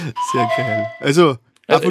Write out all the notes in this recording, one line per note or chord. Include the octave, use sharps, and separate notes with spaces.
B5
C6
F5
E5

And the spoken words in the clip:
Sehr geil. Also, einfach ja.